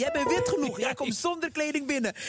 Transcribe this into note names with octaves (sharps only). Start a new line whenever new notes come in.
E5
B5
A#4
B4